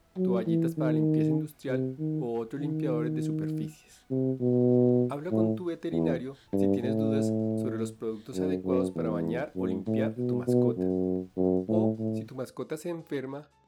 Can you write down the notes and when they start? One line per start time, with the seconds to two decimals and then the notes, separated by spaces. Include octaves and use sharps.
0.17 F#3
0.47 E3
0.77 D#3
1.68 C3
1.99 D#3
2.59 D#3
4.11 C3
4.41 B2
5.32 A2
5.92 E2
6.53 G2
6.83 A2
8.35 F#2
8.65 F#2
8.95 E2
9.56 F#2
9.86 A2
10.17 B2
10.47 B2
10.77 F#2
11.38 F#2
11.68 A2
11.99 A2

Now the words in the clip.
toallitas para limpieza industrial o otros limpiadores de superficies. Habla con tu veterinario si tienes dudas sobre los productos adecuados para bañar o limpiar a tu mascota. O si tu mascota se enferma